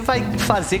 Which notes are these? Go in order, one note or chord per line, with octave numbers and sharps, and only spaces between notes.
A#2 G#3 B3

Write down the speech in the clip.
vai fazer